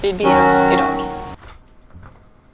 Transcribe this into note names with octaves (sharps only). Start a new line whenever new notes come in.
D#3 F#3 C#4 F#4